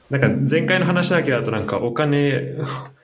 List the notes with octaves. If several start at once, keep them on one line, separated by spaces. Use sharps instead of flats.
C#3 G#3 A#3 C4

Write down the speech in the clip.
なんか前回の話だけだとなんかお金